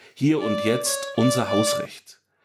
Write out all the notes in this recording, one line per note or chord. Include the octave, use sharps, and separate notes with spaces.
D5
C#5
D5
D5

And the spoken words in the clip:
hier und jetzt, unser Hausrecht.